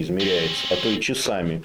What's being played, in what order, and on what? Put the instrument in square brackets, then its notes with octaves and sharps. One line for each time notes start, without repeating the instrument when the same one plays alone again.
[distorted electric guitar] C4 C#4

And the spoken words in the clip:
измеряется, а то и часами.